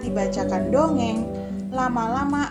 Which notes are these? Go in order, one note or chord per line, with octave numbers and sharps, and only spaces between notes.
G3 C#5
B4
G2 C#5
E5
E3
G2
G3 G4
G3
E3
G2